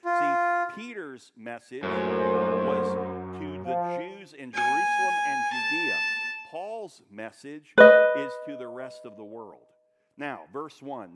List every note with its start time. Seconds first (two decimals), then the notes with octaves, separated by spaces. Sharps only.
0.05 F4
1.83 A#1 F#2 A2 C5
3.65 F3
4.54 G#5
5.53 A5
7.78 B4 D#5